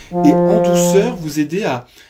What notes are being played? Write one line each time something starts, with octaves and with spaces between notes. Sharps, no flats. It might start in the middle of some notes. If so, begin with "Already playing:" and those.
F3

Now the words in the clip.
et en douceur vous aider à,